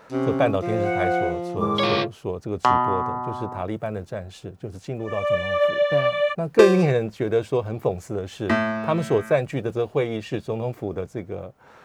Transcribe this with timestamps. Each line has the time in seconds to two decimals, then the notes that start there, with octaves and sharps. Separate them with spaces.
0.12 C3 C#4
0.62 F3 C5
0.84 F#5
1.57 A2 D#3 G#3 D6
1.79 F4 C#5
2.65 B2
4.98 D5
6.59 F4 G4 C5
8.50 A2